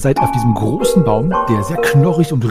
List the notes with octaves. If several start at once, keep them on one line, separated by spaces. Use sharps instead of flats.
C#4 G#5 A5 C#6
G4 A#4 B4
C5 C#5 G5 A5 C6 C#6
A#4 F5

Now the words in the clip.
seid auf diesem großen Baum, der sehr knorrig und